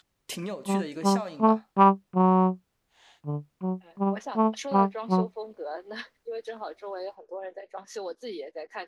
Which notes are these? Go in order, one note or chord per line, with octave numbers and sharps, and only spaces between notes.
G3
G3
A3
G3
F#3
D3
F#3
G3
A3
G3
F#3